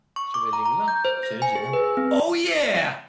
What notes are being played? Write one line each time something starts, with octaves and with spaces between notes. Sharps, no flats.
C#6
D6
A#5
A#5
G6
C5
A#6
G#5
G#4
B4
C4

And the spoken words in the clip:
Kjører vi jingle, da? Kjører jingle. Oh yeah!